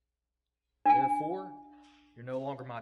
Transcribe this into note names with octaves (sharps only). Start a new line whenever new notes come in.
D4 G#5